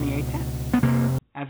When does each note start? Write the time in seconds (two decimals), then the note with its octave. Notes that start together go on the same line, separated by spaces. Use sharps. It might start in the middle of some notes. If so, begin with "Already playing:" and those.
Already playing: C#2 B2
0.74 B3
0.83 F1 F2 C3 A#3